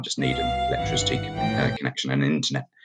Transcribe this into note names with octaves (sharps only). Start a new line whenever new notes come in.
C2 B2 F5
G#1 G2 E3 F#5
A#1 A2 E3 G5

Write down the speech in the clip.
just need an electricity con- uh, connection and an internet